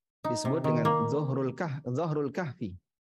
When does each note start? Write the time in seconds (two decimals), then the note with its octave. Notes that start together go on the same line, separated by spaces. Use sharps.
0.24 D#4
0.45 C3
0.64 D#3
0.85 A#3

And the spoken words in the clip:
disebut dengan zuhrul kah, zuhrul kahfi.